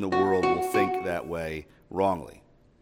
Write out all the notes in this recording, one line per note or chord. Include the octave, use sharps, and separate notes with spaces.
F#4
F#4
F#4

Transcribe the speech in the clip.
the world will think that way wrongly.